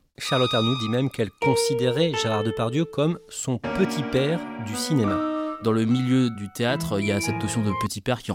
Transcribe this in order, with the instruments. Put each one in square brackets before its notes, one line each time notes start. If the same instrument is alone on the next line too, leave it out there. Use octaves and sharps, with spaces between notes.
[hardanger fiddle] D6 D#6
[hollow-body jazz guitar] A#4
A4
[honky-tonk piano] D2 A#3 C#4 [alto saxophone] D4
[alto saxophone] B3
[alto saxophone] D#4 [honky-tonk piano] D6 E6
[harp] F#5 E6
E3 G#3 E4
[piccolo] D7
[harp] A2 F3 A#4 [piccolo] G#5
[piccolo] C6 [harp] D7